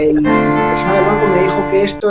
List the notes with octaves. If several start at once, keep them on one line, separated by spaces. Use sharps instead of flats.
D3 A3 C4 D4 F4 C5
A3 A4
G4
F4